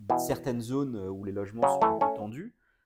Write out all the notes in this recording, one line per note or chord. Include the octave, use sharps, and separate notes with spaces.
B2 E3
C#3 F#3
E3 A3
A3 C#4